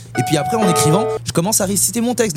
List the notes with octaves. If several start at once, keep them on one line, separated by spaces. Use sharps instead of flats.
F#5
A3 D#5